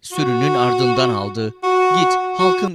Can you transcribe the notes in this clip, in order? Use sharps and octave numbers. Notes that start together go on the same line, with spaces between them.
F#4
F#4
F#4